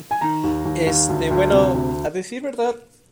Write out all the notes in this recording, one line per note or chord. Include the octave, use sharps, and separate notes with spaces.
G#5
D#3 A#5
D#2
D#2
D#2
D2
D2
C3
D2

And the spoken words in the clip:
Este, bueno, a decir verdad,